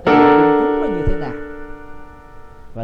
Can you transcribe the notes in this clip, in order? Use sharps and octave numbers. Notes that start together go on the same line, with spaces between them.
D4 A4 A#4 F#5